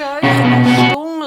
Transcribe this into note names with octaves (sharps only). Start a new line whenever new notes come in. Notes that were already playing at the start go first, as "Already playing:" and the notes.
B2 C#4
B2 B3
B2 B3
F#4